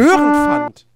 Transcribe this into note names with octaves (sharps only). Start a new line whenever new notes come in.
D4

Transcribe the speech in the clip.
störend fand.